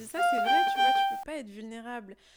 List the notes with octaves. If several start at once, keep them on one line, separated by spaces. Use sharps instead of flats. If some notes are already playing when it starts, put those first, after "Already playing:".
F5
G5
G5